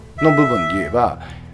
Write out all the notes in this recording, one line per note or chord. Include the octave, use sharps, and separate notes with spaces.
E5